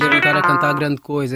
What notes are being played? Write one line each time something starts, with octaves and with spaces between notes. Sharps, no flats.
B3
E4
F#4
F#3
F3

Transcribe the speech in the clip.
devem em- estar a cantar grande coisa,